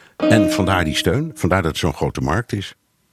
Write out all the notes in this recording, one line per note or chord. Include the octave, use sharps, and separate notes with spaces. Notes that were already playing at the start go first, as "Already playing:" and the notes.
F3 D#4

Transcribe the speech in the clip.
En vandaar die steun, vandaar dat het zo'n grote markt is.